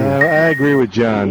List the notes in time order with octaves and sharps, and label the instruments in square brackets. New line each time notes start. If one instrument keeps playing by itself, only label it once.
[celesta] A#6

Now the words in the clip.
Uh, I agree with John.